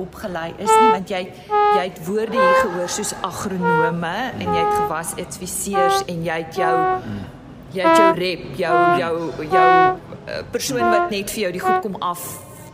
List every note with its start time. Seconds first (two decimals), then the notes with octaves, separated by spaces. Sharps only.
0.67 A4
1.52 G#4
2.36 C5
3.62 A#4
4.47 G#4
5.74 G4
6.58 F#4
7.84 E4
8.70 F4
9.53 F#4
10.80 F4
11.64 F#4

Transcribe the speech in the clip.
opgelei is nie want jy jy het woorde hier gehoor soos agronome mm. en jy het gewasadviseurs en jy het jou mm. jy het jou rep jou jou jou uh, persoon wat net vir jou die goed kom af